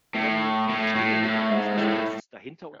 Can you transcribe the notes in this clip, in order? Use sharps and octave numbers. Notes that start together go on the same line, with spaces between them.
A2
A2
A2
A2
G#2
A2